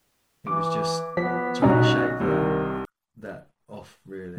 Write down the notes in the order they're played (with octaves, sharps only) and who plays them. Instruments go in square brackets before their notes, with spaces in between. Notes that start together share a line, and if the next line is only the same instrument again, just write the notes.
[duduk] E3 [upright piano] D6
[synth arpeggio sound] F3 [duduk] B3 [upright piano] B6
[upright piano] B1 D#4 A#5 [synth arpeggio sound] B2 G3 C#4 [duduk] F#4
[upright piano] C2 C3 [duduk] D#3